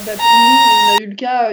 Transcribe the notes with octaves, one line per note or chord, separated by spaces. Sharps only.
A#5